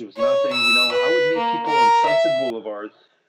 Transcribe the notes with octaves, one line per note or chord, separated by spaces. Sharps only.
C#5
E6
B4
A#3
A#4
E5